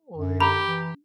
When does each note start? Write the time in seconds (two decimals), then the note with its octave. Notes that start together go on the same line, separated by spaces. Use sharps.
0.17 F#2
0.40 G4 A#5 B5
0.66 E3